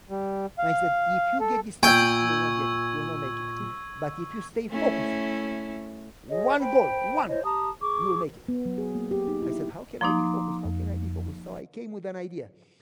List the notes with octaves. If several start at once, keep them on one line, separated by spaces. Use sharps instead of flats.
G3
F5
A4
A#2 G5 C#6 E6 G#6
A3 C#4 E4
G#4 C#5 D#5
C5 G5 B5
E4 C5 C#5 D#5
G4 A5 A#5 D#6
G#4 C#6 D6
B3
F#3
G#4
A#3
G4
D#4
E4
F3 A#3 D#4 A#5 C6 D6
F2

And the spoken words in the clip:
And he said, If you get distracted, you will not get it, you will not make it. But if you stay focused, one goal, one, you will make it. I said, How can I be focused? How can I be focused? So I came with an idea.